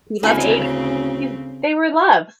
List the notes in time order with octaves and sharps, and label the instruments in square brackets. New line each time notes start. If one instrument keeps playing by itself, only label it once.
[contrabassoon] D2 [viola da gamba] C#3 C4 [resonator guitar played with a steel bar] A#3 E4 G#5 [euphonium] C#4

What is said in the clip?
He loved And her. He's, they were loves.